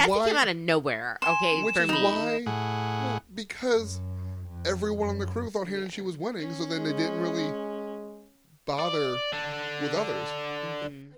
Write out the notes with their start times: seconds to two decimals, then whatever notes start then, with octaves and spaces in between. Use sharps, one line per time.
1.22 G#5 C6 E7
1.89 D#4 B5
2.46 A2 G#4 F#5
3.74 F#2
4.47 F2
4.97 F#2
6.39 C#4
6.78 G#3
8.80 D5
9.33 D3 D4